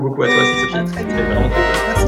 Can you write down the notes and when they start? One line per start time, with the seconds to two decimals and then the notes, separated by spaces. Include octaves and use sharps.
0.24 B3 G4 D6 A#6
0.66 F3
1.04 G#3 D#4 F#4
1.51 A#4 C5 D#5 E5 F#5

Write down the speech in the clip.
beaucoup à toi aussi, Sophie. C'était vraiment très cool. Merci,